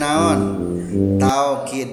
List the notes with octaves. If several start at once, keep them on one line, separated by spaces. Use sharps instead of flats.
G2
F2
G2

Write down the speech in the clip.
naon? Taukid.